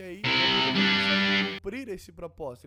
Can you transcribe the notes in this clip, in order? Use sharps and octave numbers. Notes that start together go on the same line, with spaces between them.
C3 E4
G3 D4